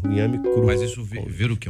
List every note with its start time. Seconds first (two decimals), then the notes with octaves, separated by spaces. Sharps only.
0.04 C#4
0.44 F#4 B4